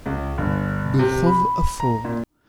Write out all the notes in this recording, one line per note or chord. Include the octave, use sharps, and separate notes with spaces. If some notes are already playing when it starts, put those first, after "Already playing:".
C#2
G1
C3
B5
A#5
A#2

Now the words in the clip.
ברחוב אפור,